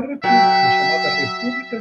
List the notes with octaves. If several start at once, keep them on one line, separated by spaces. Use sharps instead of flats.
F#3 E5 F#5 G5